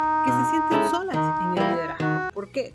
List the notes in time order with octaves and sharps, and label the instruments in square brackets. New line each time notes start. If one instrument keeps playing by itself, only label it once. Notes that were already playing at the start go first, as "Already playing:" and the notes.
Already playing: [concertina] D#4
[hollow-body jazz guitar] B2
G#3 C#4 E4 A4
[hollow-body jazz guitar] D#3 [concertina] D#4
[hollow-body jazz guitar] G3 A#3 [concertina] E4
[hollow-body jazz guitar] D#3 [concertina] F#4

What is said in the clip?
que se sienten solas en el liderazgo. ¿Por qué?